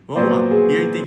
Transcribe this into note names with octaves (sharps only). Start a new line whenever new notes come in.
A#2 F#3 B3 C5 D5
G#4